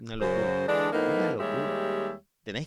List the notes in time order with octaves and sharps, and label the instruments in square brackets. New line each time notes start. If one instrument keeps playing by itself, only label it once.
[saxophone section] F#2 C#3 C5
D3 E3 G#3 D4
A2 F3 A#3 B3 D#4
D#2 G3 G#3 G4 C#5 E5